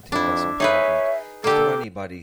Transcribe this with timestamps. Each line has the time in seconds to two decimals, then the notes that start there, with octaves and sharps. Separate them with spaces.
0.12 F2 D4 E4
0.60 D#4 G#4 B4 C#5 E5
1.44 D3 A#3 G4 A4